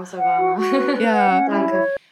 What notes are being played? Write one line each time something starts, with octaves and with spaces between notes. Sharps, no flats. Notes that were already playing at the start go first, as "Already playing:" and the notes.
F#5
F#4
F#4
B4
B4
F#5
C#4
E4
C#5